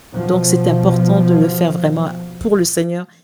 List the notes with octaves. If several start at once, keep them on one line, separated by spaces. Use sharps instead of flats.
B2 F3